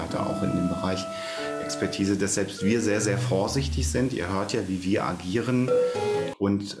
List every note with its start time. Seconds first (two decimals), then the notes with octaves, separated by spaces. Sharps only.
0.08 A1 G2 D#3 E5
1.37 D3 F#6 A6
2.58 A#4
2.97 B2
3.46 D#2
5.68 F#3 B4
5.94 A#2 G#4 A#4
6.14 E3 C4 C#4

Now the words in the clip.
hatte auch in dem Bereich Expertise, dass selbst wir sehr, sehr vorsichtig sind. Ihr hört ja, wie wir agieren. Und